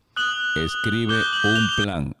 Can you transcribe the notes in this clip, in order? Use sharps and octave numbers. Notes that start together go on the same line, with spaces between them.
D#6 F#6 F#7
D6 G6 G7
F#7
F7
G7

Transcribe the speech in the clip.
escribe un plan.